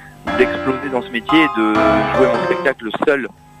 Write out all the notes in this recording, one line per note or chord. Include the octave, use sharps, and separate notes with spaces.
F2 D4 F5 G#6
G3
F5 G#5 C6 D#6
D1 C#2 B3 E4 D6
C5 D5
F3 F#3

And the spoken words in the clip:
d'exploser dans ce métier et de jouer mon spectacle seul